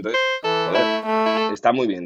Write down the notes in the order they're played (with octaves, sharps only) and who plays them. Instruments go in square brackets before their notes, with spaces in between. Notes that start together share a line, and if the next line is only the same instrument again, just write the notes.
[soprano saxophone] C5
[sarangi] E3 [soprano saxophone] A4
[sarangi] A3 [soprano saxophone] E4
[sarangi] A3
[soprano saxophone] E4
A4